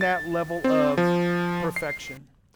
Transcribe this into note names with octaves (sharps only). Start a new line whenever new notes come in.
A6
C4
F3
C7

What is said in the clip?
that level of perfection.